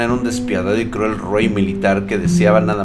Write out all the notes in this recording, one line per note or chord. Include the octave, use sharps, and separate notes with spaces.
B3
G3
F3